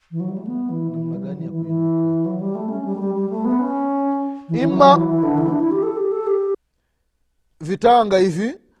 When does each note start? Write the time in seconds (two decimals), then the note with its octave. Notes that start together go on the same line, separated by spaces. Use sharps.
0.11 E3
0.20 F#3
0.29 G3
0.38 A3
0.47 B3
0.70 E3
0.91 E3
1.14 G3
1.28 F#3
1.36 E3
1.51 E3
1.66 E3
2.26 F#3
2.40 G3
2.55 A3
2.69 C#4
2.85 G3
2.95 A3
2.99 G3
3.15 G3
3.30 A3
3.45 B3
3.60 C#4
4.48 E3
4.59 E3
4.70 F#3
4.81 F#3
4.93 E3
5.08 E3
5.23 D3
5.38 E3
5.48 D4
5.59 E4
5.71 G4
5.83 A4
5.97 G4
6.12 A4
6.27 G4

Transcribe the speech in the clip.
Namna gani ya kuinuka? Ima vitanga hivi